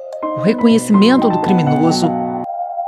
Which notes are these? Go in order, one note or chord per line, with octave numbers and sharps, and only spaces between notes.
D#4 C6
B3
B5
B2
F#3 C6
C6
D#4
A5
B3
F#5
B2 F#5
F#3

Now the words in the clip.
o reconhecimento do criminoso,